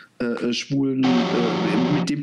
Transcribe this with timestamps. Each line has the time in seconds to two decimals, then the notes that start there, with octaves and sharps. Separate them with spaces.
1.04 F3 F#3 C#4 F#4 G4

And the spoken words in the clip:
äh, äh, Schwulen äh, mit dem